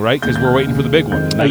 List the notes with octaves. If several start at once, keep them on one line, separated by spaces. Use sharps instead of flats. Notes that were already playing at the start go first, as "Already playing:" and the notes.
D#2 C#3 G#3 G6
G6
F6
D#2 C#3 G#3
F2 D#3 G#3 G6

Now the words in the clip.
right? Because we're waiting for the big one, and that